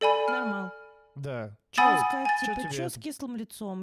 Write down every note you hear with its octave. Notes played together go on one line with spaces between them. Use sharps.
A4 D5 G#5 B5
F6
F#5 G#5 B5 D#6 E6 A6
G#5 A6